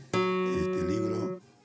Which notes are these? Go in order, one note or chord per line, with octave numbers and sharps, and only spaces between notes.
F#3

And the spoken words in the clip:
este libro.